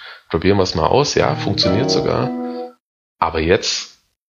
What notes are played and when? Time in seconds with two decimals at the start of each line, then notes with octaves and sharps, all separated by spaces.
1.20 A#2 D#3
1.63 F#2 D#3 E4 F4 D5
2.21 B3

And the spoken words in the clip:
probieren wir es mal aus. Ja, funktioniert sogar. Aber jetzt